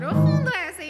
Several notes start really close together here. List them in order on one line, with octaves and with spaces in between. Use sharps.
G#2 D#3 E3